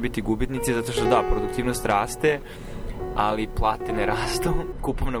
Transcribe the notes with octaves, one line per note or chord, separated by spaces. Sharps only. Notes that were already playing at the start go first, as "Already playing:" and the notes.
A#4
G#4
F#4
G#4
F#4
F#4
F4
F#4
F#4
F4
F#4
F#4